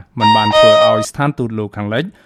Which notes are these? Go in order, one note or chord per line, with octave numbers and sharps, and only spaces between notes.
A#5
D#5